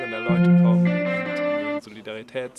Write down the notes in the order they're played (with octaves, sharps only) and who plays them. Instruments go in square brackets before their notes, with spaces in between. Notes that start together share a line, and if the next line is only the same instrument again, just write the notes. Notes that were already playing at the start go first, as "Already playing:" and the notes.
Already playing: [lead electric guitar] F4
[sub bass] F3
[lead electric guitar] D4
C4
D4